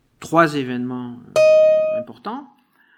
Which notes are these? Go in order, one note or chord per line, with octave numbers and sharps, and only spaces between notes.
D#5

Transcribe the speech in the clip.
trois événements euh, importants.